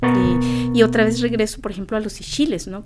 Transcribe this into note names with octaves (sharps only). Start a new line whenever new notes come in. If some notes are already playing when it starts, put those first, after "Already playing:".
B2 B3 A#4 C#6 A6